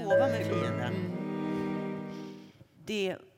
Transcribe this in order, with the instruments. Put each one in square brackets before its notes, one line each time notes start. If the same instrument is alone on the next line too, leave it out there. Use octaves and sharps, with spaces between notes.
[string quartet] G#2 E3 A3 [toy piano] C#5 D#5
[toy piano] A4
A#4
[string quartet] D#3 G3 B3 D#4 G4